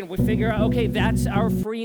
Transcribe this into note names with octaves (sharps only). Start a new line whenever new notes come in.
C2 A#2 F#3 B3
C2 A#2 F#3 B3
C2 A#2 F#3 B3
C2 A#2 F#3 B3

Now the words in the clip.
And we figure out, okay, that's our free